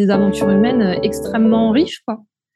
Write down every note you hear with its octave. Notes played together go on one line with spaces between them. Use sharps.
D2 A4 C#5
D2 A4 C#5
D2 G4 B4
D2 A4 C#5
G3 B4 D5
B4
E2 A4 C#5